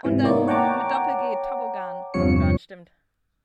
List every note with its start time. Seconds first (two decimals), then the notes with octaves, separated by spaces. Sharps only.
0.05 G#2 C3 E3
0.23 A#3 B3 D#4 E4 C#5 D5
0.48 C#5 F#5 G5 A5 A#5 D6
2.14 E2 G2 C3 F3 C#5 C#7